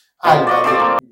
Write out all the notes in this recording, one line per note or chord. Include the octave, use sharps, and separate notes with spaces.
B2 F3
D5 D#5 C#6
F3 C4 A4 D5
A#3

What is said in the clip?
البته